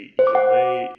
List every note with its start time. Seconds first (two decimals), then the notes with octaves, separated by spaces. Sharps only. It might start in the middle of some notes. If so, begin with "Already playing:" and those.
0.19 C5
0.27 D6
0.35 F#5